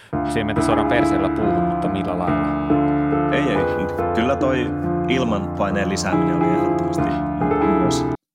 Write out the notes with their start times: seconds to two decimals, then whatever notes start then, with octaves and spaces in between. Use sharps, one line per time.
0.13 D2 F4
0.56 D2 E4
0.72 G#4
0.85 F4
0.99 D3 E4
1.41 F3 F4
1.84 D2
2.28 D2
2.70 D3 F4 A4
3.12 F3 F4 A4
3.55 F2 G#4 B4
3.98 F2 F4 A4
4.41 D3
4.84 F3
5.27 F2
5.70 F2
6.12 D3 E4 G#4
6.41 E4 G#4
6.55 F3
6.70 E4
6.98 D2 F4
7.41 D2 G#4
7.51 A4
7.61 E4 G#4
7.84 C3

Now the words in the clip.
siinä mentä suoraan perseellä puuhun, mutta millä lailla? Ei, ei. Kyllä toi ilmanpaineen lisääminen oli ehdottomasti myös